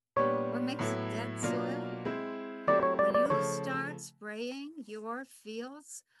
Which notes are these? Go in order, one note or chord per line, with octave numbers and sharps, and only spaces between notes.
A#2 G3 B3 D4 G4 C#5
A2 F#3 B3 E4 A4
B2 F#3 A#3 D4 F4
G#3 C4 E4
F#3 A3 C4 E4 G4 D5
C#5
D5
D5
C#3 F3 A3 C#5